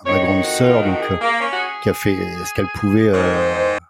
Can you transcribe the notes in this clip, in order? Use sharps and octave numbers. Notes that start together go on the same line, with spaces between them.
F2 D#3 C#5
C#5
F#4
F4
F#4
G#4
A#3
C#4
F#4
G#4
G#2 D#3 A#4
C5
C5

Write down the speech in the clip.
ma grande sœur, donc euh, qui a fait ce qu'elle pouvait. Euh,